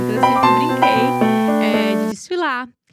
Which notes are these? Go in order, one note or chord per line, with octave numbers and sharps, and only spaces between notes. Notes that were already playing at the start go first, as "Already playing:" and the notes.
Already playing: B2
C4
G5 B5
D6
B2 A5 C6
C4
G5 B5
B2
A3
D4
A3